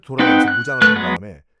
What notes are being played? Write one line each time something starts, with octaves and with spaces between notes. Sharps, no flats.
C4 D#4 B4 F#5 G5
F#6
A3 B4 F#6
F#3 G#3 B3